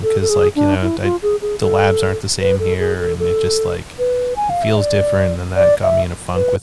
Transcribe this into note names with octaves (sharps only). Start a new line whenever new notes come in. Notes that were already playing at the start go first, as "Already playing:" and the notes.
A4
A4
G#4
D4
E4
F4
G#4
G#4
A4
B4
A4
G#4
A4
A4
B4
G#5
F5
E5
D5
D5
E5
B4